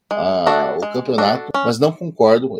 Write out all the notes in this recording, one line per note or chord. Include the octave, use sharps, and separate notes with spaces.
G#3
D4 F#4 A4
G#3
D4 F#4 A4
C#4